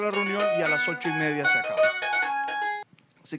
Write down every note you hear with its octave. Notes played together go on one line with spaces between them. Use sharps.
C#5
F#4
D#5
B3 F#5
F#4 G#5
C#4 F#5
D#5
D#5
F#4 F#5
G#5
F#5
C#4 G#5
G#5
G#4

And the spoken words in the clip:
la reunión y a las 8 y media se acaba. Así